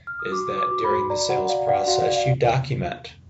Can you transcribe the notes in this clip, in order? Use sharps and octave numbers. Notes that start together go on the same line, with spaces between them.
F6
D#6
F#4 D6
B4
D6
F#4
B5
F#4
D5 A#5
F#4 F#5
D5 F5
D5 F#5
F#5
F#4 F5
D5
F5